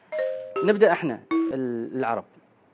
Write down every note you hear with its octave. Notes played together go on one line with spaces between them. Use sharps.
D#5
C5
G4
E4